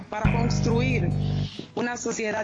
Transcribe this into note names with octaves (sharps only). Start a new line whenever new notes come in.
G1 B2